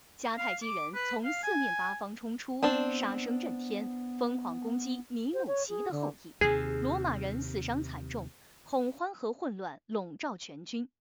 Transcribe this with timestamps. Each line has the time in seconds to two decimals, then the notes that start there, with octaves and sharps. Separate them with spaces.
0.38 F5
0.62 D6
0.95 B4
1.24 F5
1.43 G#5
2.63 B3 C4 D4 A5
5.34 C5
5.47 C#5
5.69 G#4
5.91 D3
6.41 D#2 C3 G#4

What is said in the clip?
迦太基人从四面八方冲出，杀声震天，疯狂攻击米努奇的后裔。罗马人死伤惨重，恐慌和混乱笼罩全军，